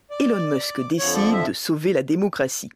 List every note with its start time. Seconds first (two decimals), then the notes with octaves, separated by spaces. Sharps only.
0.11 D5
0.99 F2 D3 F3 C#5
1.15 D5
1.32 E5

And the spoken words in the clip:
Elon Musk décide de sauver la démocratie.